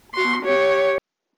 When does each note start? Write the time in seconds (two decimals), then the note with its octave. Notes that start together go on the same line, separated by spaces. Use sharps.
0.14 F#4 C6
0.45 G4 C#5